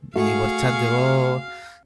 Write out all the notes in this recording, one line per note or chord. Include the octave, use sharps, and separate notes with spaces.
A3 F#4 G#4 F5 C#6